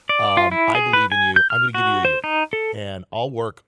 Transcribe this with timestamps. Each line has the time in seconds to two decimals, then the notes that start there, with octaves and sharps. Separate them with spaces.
0.09 D5
0.37 F4
0.51 E4
0.75 G#4
0.93 B4
1.12 G#5
1.36 G6
1.50 F6
1.74 F#4
2.05 C5
2.24 D#4
2.53 A4